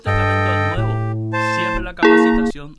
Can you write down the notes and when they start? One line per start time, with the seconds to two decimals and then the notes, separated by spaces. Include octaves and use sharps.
0.06 G2 A4 D#5 G5
0.77 A2 G4
1.33 C5 A5
2.03 A#3 E4 G#4 A#5